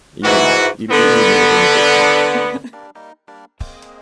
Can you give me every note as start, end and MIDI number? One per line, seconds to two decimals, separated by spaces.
0.24 0.68 44
0.24 0.68 52
0.24 0.68 66
0.91 2.54 50
0.91 2.54 59